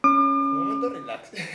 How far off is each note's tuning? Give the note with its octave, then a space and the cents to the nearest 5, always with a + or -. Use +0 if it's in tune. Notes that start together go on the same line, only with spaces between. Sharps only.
C#4 +0 D6 +40